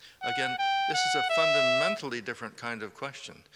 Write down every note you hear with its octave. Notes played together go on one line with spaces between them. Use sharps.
F#5
G5
F#5
E5